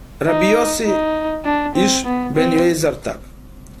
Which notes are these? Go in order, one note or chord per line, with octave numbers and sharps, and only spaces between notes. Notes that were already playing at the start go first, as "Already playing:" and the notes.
D#4
D#4
D4
C4
B3
C4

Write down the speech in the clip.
Рабиоси Иш бен Юэзар так,